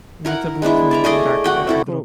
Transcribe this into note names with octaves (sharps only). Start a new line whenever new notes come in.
E4 A#4 F#5
G#3 B3 D4 E4
D5 E5 A#5
A3 G#4 D5 D#5
F#4 F#5 G5
C4 E4 A4